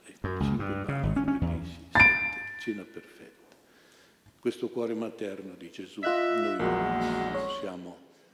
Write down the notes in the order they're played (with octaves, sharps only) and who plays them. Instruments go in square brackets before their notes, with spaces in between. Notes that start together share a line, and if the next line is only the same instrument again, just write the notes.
[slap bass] F#2
C#2
G2
C#3
G#1
C#4
C#4
E2
[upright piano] A6 D7
[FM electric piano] F4 F#6 B6 [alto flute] D#5 [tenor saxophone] E5
[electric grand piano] A#1 E2 F#3 [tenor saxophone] G#3 [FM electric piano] A#3 [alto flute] F#4
[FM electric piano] C#5 [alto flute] C#6